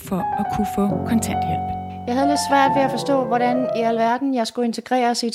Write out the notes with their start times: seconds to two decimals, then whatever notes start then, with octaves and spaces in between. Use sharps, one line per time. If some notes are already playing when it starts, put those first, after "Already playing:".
Already playing: F#1 E2 C3
0.20 G#5
0.32 G5
0.45 F#5
0.89 F#1 F#2 C#3 F#3
1.33 F#5
2.22 F5
2.35 A5
2.50 A5
2.65 D2 C#3 F3 A5
2.76 G5
2.87 C#5
2.98 B4
3.09 B4
3.23 C5
3.39 D5
3.48 E5
3.53 D#5
3.68 E5
3.83 E5